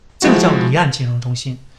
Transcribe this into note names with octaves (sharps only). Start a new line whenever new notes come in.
F3 G#3 E4 F#4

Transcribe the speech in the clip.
这个叫离岸金融中心。